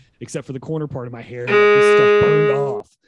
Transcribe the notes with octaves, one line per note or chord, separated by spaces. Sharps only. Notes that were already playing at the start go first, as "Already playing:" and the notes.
G#3